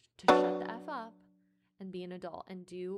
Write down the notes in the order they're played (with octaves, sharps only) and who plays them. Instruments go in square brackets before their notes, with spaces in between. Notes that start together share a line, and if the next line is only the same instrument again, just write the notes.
[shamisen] F#3 D4 B4